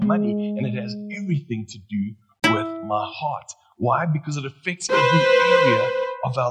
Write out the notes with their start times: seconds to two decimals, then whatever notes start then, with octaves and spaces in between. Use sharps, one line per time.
0.02 G#3
2.44 E4
4.91 B4 C5